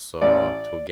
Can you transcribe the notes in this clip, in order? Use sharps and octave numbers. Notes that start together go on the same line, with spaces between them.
A1 D5